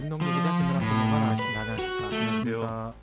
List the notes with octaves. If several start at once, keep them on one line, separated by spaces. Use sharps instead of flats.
F3
A2
B4
F#4
A3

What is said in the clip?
민동기 기자, 김민하 평론가 나와 있습니다. 안녕하십니까. 안녕하세요.